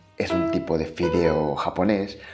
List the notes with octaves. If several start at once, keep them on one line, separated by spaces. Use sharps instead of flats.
E4
B4
A4
B4